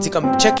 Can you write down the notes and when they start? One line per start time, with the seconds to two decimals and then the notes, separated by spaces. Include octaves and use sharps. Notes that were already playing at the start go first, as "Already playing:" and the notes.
Already playing: G3
0.24 C4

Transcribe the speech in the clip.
dit comme, check